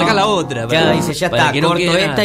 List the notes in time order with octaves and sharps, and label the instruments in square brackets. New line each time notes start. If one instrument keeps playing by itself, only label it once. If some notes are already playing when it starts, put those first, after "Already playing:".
Already playing: [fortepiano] G#2 D#3 C#4
A#1 A#2 F3 G#3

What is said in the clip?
sacar la otra, para- Claro, dice, ya para está, que no corto esta nada.